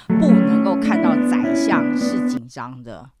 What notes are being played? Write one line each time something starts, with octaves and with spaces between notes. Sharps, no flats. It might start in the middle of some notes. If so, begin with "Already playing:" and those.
F#3 A3
A3 C#4
D4
E4
B3 D4
C#4 E4
B3 D4
B3 D4